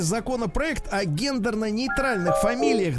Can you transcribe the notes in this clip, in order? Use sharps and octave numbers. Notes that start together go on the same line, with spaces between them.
G5 F6 G#6
C#5 D#5 G5 D6
E4 G#4 A4 F5